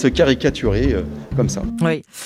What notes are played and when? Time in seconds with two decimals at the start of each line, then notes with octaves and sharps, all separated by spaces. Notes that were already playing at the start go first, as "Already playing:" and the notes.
0.12 D2
0.48 D#3
0.65 G1
0.85 D2
1.31 C#3
1.46 G3
1.63 A#3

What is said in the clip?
se caricaturer euh, ça. Oui,